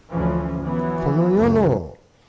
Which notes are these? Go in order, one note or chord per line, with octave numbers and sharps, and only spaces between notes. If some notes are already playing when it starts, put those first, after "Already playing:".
D2 E3 F3 C#4
E3 F#3 B3
C#2 F#2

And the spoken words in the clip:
この世の